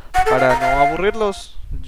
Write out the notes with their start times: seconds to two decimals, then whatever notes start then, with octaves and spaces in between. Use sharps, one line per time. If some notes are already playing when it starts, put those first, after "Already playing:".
0.15 F#5
0.26 A4
0.38 F5
0.49 A#5
0.61 F5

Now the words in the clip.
para no aburrirlos.